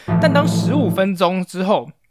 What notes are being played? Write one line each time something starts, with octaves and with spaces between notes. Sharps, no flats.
A2 E3 F3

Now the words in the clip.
但当十五分钟之后，